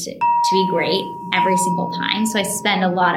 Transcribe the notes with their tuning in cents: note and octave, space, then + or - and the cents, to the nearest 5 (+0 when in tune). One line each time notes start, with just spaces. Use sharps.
A#5 +30
A#5 +45